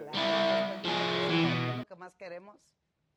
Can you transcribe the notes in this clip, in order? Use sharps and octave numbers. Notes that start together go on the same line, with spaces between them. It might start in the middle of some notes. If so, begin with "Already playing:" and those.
G3 E4
F3 G#4
E3
B2